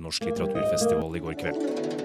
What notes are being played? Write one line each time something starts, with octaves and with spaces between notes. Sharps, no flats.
A#3
G3
D#5
A#3